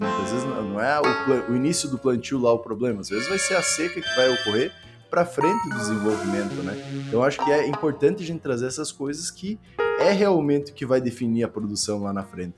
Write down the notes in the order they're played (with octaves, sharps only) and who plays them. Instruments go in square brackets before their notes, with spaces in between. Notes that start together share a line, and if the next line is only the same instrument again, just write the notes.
[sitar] F3 C4 [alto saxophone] A3
[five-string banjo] C#4 [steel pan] A4 D#6
[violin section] C#5 D5 F6 C#7 D7
E5 D6 G6 A6
[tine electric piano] A#5 E6 [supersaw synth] C#7
[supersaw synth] G#3 D6 [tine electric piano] F#6
[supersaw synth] E4 F4 F5
C#3
[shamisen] C4 G4 A#5
G#3
[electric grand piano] G#4 A#4
[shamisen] D4